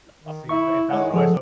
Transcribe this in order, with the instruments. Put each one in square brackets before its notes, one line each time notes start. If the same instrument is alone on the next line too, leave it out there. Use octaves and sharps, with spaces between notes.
[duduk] D#3
[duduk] E4 [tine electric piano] E5 C#6
[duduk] G#3 [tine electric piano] C#5 F#5
[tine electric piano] F3 G#4 A4